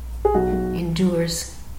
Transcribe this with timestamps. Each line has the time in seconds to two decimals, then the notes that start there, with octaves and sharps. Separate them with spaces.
0.25 G#4
0.34 B1 F#4
0.52 B1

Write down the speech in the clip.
endures